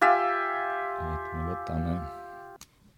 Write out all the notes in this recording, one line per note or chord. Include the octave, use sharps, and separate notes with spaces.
F4 G4 E5 G#5